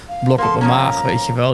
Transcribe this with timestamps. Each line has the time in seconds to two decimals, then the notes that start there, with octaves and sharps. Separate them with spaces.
0.09 F5
0.38 A#3 B3 A4 C6
0.61 F3 A#3 C#4 A#5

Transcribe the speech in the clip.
blok op mijn maag, weet je wel.